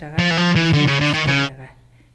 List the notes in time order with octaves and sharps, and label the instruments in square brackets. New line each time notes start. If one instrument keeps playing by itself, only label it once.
[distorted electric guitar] F3
E3
F3
E3
D3
C#3
D3
D#3
C#3